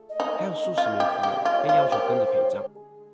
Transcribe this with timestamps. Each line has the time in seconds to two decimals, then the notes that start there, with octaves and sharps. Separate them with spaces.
0.09 D#5
0.20 D#4
0.31 D#5
0.54 D#5
0.78 F4
1.00 G4
1.23 G4 F5
1.40 D#5
1.45 F4
1.57 C#5
1.69 F4
1.75 C5
1.92 G4 A#4
2.09 C5
2.26 C5
2.44 C#5